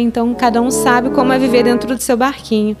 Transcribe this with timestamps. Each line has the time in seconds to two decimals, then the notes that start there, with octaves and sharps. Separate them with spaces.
0.27 C#2 C#3 F#3 C#4
0.64 D3 A3 E4
1.03 E3 G#3 D4
1.40 F#2 D3 G#3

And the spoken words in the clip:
Então cada um sabe como é viver dentro do seu barquinho.